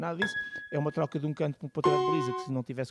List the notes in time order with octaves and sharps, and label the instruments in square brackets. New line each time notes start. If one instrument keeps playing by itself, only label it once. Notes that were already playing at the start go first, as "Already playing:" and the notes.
[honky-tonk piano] G#6
F#4 C6